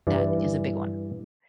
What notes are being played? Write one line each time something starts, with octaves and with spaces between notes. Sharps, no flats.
G2 E3 D5